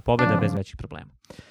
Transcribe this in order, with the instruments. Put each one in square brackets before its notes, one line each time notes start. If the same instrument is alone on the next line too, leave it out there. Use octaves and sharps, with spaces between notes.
[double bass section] E2 C#3 F3 [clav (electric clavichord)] D4